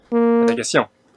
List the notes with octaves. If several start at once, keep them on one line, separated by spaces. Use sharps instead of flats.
A#3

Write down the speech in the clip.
à ta question.